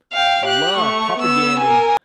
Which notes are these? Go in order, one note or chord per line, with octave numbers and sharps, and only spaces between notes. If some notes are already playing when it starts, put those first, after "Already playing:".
F5 G5
G4 F#6
A3 C#6
B3 E6
A#4 G#5